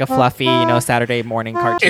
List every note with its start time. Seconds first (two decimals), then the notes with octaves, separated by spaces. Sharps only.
0.10 C4
0.46 E4
1.55 F4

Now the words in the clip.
a fluffy, you know, Saturday morning cartoon